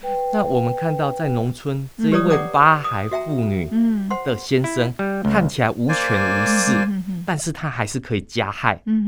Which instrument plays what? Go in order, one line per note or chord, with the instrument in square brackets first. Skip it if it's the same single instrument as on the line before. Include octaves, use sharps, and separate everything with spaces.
[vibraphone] B4 G5
[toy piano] G4 B4 C#5 D5 A#5 D#6
D5 F#5 G5 A#5 D6 D#6
D#6
F#4 E5 G5 A#5
C5 F#5 C6
[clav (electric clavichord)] E4
G3
C#2
[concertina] A#3 C5 D5 G#5